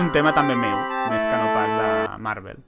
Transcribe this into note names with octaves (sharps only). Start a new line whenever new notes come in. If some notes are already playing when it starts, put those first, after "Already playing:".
Already playing: C4 G4 B5
D6
C6
B5
A5
A3 E4 A4